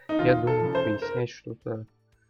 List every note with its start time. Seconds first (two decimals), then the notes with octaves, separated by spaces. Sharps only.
0.09 D#4
0.19 D#2 F4
0.47 A4
0.60 C#3 F3
0.75 C5
1.02 A#4